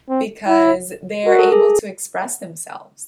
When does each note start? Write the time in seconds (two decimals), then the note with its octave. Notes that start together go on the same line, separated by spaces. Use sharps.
0.10 C4
0.48 E4
1.26 F#4 A#4
1.39 A4
1.52 G#4